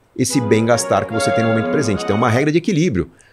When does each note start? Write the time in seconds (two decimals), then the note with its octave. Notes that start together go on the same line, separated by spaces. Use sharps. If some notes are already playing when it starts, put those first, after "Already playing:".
0.29 F3 G#3 B3 G#4 B4
0.71 F#3 C#4 A#4 C#5
1.12 D#3 G#3 C#4 C#5 F5
1.53 F3 G#3 B3
1.95 F3 G#3 C#4 D#5 F#5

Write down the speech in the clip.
esse bem gastar que você tem no momento presente. Então é uma regra de equilíbrio.